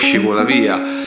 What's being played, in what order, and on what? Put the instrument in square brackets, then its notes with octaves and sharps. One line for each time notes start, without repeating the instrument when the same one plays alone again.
[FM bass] C#4
G3
B3
C#4